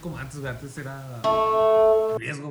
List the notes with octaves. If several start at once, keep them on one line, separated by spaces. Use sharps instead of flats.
A3